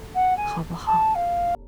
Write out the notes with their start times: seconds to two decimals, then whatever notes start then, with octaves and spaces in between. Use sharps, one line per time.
0.15 F#5
0.37 G#5
0.86 A5
1.15 F5